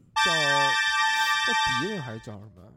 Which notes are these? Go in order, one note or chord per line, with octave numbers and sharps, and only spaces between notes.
A5 D6 G6 A6 A#6